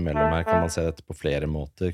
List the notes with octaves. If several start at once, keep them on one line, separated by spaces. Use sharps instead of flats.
A3
A3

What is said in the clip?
imellom her. Kan man se dette på flere måter?